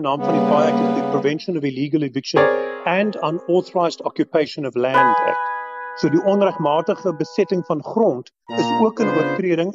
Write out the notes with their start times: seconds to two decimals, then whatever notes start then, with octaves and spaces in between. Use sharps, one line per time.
0.17 C#3 G3 A#3 B3 B4
2.36 C4 G#4 A#4 C#5 D5
4.94 B4 D#5 G#5
8.50 A#2 A#5
9.00 C#3 B3 D4 F4 B4 C5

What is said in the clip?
naam van die PI Act is the Prevention of Illegal Eviction and Unauthorized Occupation of Land Act. So die onregmatige besetting van grond is ook 'n oortreding